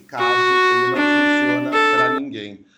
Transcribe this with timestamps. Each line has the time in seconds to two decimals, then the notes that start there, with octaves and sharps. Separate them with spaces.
0.19 F#4
0.96 D4
1.73 A4